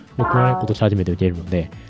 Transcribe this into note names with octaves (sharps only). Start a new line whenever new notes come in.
A3
F4
F3
F#3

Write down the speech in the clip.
僕はね、今年初めて受けるので、